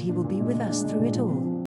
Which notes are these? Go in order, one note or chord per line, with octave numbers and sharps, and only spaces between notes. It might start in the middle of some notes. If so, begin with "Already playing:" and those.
Already playing: A#2
D4
A#2
G#3
G#3
D4
G#3
A#2
F3
C4
F3